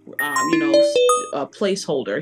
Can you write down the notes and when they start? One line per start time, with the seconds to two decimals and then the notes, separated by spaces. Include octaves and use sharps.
0.19 A#6
0.36 C6
0.53 E4
0.74 D5
0.96 B4
1.09 D#6